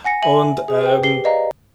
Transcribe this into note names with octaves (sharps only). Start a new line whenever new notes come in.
F#5 G#5 A#6 C#7
E5 G#5 F#7
G#4
B4 C5 G5
G4 C7 G7
B4 D5 D#5 F5 A#5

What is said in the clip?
Und ähm,